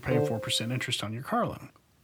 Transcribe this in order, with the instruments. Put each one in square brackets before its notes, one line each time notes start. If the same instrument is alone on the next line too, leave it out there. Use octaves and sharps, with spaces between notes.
[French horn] D3 [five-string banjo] C5